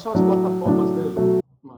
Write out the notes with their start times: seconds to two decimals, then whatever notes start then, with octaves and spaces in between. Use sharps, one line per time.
0.14 A2 F#3 D4
0.65 A2 F#3 D4
1.16 B2 F#3 A3 F#4